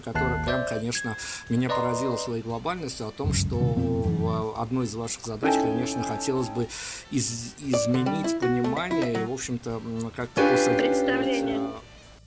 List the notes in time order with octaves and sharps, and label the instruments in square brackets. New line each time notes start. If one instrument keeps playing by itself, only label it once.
[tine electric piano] G#1 D#2 A5 F#6 C7
C5 D5 E5 G6
G#6
B4 D5 D#5 A#5 C6
[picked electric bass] G1 C#2 F#2
D#1 G2 C3 D#3
F#1 F2 B2 C4
F1 F#2 A2 E3
[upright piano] C#4 D#4 E4 A4 G5 G#5
[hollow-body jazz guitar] D5
D3
G3
E4
F#4
A3
E5
E4
E5
F#3
[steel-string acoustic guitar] C#4 D4 F4 G4 B4 G#5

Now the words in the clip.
которая прям, конечно, меня поразила своей глобальностью о том, что одной из ваших задач, конечно, хотелось бы из, изменить понимание и, в общем-то, как-то посодействовать э,